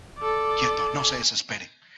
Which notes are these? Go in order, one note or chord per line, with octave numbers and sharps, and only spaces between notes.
A4 D5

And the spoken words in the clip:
quieto, no se desespere,